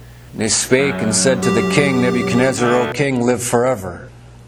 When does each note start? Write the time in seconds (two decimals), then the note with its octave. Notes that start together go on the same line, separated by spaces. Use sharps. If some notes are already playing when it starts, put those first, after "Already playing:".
0.79 F#2
1.43 G4
2.58 D3 A3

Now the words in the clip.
They spake and said to the king Nebuchadnezzar, O king, live forever.